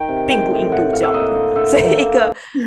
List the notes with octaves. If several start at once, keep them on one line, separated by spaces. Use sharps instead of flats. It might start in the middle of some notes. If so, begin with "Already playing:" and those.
Already playing: D#3 G5
C3
G#3 G5
A2
A2 F#5
A2 F5
E5
A#3 D#5
D3
D3 E5
A#3
A#3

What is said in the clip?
并不印度教的，是一个